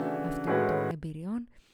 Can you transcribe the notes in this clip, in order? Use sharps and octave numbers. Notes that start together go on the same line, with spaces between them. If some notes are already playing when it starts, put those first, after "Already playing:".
Already playing: C#3 E3 A3 D4 F#4
A2 G#3 C#4 F#4 B4